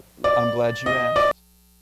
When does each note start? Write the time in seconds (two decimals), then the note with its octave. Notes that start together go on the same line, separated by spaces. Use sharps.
0.24 D5
0.86 D#5
1.16 D5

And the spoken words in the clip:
I'm glad you asked.